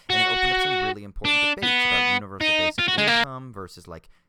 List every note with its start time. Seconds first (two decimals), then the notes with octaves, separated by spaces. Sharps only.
0.10 F#4
1.25 D4
1.63 B3
2.41 D#4
2.79 F4
2.88 F#4
2.98 G#3
3.07 A#3